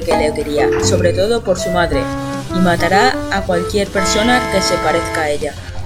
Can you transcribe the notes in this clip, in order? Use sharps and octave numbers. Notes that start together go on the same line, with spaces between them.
A#3 C#4 D#5 E5 G#5
D#4 F4 A4
G2 C4
E5
C#4
E4
D#4
G#4
D4
E5
A4
E4 A4 C6